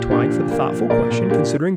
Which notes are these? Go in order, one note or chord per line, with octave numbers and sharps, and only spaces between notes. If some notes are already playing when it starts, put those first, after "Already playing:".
Already playing: A#2 A#3 G4
A#2 D4 G4
F3
A#3
F3
A#2 A#4 D5
A#2
A#3 D4 G4